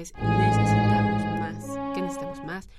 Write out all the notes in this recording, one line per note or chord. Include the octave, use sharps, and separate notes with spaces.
A1 G#2 G#4
C#4